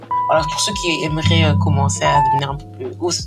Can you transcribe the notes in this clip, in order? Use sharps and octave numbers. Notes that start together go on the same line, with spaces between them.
B5
G2 E3 G3
B5
A5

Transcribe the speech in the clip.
voilà, pour ceux qui aimeraient euh, commencer à devenir un peu plus, ou